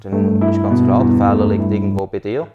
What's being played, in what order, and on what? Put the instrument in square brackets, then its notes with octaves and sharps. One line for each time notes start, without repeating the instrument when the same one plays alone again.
[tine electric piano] G2 [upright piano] A3
[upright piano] E4
B2
[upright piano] E2 [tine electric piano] G2
[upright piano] A3
[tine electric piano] G2 [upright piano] E4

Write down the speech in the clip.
dann ist ganz klar, der Fehler liegt irgendwo bei dir.